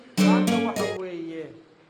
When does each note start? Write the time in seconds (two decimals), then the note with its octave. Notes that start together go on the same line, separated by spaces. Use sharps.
0.17 F#3 C4 D4 A4 C5 D5
0.47 A#3 C#4
0.76 G#4 A#4 D#5